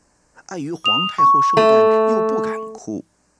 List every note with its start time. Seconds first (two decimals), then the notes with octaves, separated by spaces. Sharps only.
0.84 D#6 F7
1.18 C#6
1.57 A3